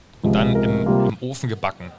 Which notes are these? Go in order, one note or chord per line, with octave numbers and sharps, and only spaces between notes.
C#2 C3 F3 G#3
A#4
C3 G3 A#3 F4